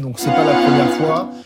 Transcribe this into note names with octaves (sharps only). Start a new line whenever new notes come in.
B3 C#4 D#4 F4 F5 F#5